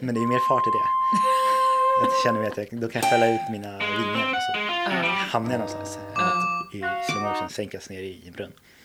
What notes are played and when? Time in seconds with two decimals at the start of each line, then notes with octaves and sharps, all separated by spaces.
0.17 C6
1.24 C5
3.02 G5
3.81 G#3
4.14 C4
4.33 F#5
4.54 G#3
4.69 F4
4.90 C3
5.03 G3
5.42 G2 D#4
6.16 F3 D6
6.82 F#4 F5
7.09 D6
7.23 D#4